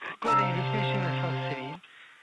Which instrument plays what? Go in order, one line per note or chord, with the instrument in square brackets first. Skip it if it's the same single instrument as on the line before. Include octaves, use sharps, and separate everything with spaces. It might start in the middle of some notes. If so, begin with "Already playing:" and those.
[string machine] C3 C5 F5 [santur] D4 A#5 E6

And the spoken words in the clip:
קודם, לפני שמפרסמים,